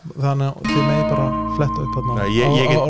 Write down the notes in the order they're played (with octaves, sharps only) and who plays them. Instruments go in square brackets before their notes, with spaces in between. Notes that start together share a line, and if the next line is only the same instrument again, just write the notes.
[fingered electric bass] A1 A3 [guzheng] D#4 D#5 [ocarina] C6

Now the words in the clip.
þannig að þið megi bara fletta upp þarna Nei, ég- ég á, get- á, á